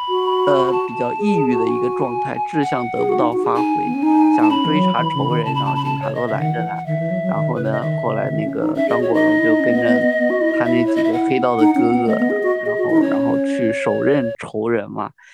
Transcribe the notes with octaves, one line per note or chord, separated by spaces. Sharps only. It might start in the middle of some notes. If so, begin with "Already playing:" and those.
Already playing: B5
F#4
B5
A5
G#4
G#4
F#4
G#5
F#5
G#4
F#4
D#4
F#4
G#4
D#4 G#5
B3
C#4
D#4
D#4 A5
C#4 B5
E3
F#3
E3
C#3
D#3
C#3 A5
B5
A5
B5
A5
C#5
D#5
C#3 E5
D#3 F#5
E3
D#3 E5
E3
F#3
F#3
D#3
C#3 B4
C#5
D#5
D#3 E5
C#3
C#3
D#3
C#4
D#4
C#4 E5
G#4 D#5
F#4 C#5
D#4 D#5
E4
D#4
C#4
B3
B3
B3
B3
F#4
E4
E4
E4 E5
C#5
D#5
E5
F#5
D#4
C#4
B3
A3 D#5
B3
G#4
F#4
G#4
F#4
E4
D#4
C#4 C#5